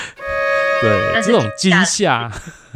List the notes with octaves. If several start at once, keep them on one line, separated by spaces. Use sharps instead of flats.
C#5 D#5